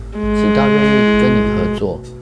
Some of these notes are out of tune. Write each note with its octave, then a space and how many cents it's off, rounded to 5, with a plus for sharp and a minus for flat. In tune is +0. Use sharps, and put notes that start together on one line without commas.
G#3 +20